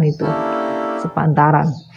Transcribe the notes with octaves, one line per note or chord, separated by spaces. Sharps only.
A#3 C#4 D4 E4 G4 A4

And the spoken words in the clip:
itu sepantaran.